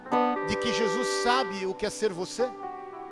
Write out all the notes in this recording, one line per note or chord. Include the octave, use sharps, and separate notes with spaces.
B3 D4 B4 D#6
G4